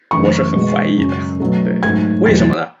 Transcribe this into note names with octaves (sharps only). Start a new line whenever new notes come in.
F#2 C#3 E3 A3 C#6
B2 G#3
F#2 C#3 F#3
B2 F#3 A3
G#2 F#3 A3 G#6
E2 B2 F#3 A3 A6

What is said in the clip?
我是很怀疑的。对，为什么呢？